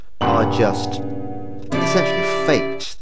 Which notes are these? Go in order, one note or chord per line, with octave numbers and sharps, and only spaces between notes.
G2 A#2 C#3 F#5 F#7
C#3 F3 G3 E4 B4 D5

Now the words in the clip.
are just essentially faked.